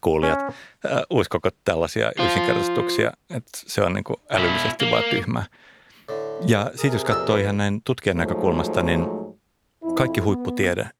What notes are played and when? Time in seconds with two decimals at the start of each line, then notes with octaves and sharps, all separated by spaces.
0.23 C#4
2.19 F4 C5
4.37 B2 E4
4.80 A#3
6.09 A2 D3
6.79 C3 G#4 A#4 D#6
7.11 F2 A#2 E6
7.30 B4
8.14 G#2 F3 F#3 A3
9.83 F2 E4
10.27 B3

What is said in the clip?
kuulijat, äh, uskoko tällaisia yksinkertaistuksia, että se on niin kuin älyllisesti vaan tyhmää. Ja siitä jos katsoo ihan näin tutkijan näkökulmasta, niin kaikki huipputiede